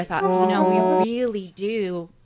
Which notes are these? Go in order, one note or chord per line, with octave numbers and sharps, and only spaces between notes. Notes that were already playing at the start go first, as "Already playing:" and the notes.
F#3 G4
F#4
F#3 D#4
A3
D#4